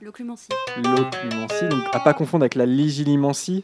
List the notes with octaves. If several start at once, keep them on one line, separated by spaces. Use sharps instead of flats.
C5
B3
G4
C3
F#3
E4
G#3
G4
C#4